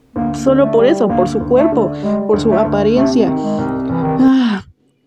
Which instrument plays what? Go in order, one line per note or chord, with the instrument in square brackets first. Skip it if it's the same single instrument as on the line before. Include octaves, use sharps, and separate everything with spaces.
[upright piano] D2 [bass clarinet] A#3
[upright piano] D3
[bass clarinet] A3
[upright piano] G3
[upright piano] D2 [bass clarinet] A#3
[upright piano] D2
[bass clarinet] A3
[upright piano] D3
[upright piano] G3 [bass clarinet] G#3
[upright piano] D2
[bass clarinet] A3
[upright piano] D2
[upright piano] C3 [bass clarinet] A3
[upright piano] D#3
[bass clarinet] G#3
[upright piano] C2
[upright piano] C2 [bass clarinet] E3
[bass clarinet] D#3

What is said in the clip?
solo por eso, por su cuerpo, por su apariencia. Ah,